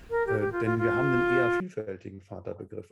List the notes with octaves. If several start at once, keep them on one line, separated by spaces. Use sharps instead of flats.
A#4
G4
G4
F4
F4
F4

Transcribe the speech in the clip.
äh, denn wir haben einen eher vielfältigen Vaterbegriff.